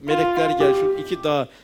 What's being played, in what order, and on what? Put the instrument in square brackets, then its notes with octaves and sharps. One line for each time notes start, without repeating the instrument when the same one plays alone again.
[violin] F4
[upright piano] G4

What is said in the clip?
melekler gel şu iki dağ